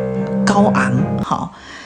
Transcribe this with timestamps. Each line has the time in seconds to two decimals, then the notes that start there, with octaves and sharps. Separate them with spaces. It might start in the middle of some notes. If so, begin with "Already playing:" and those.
Already playing: C2 C5
0.15 C3 D#3 G3
0.57 G#1
0.96 G2 F3 G#3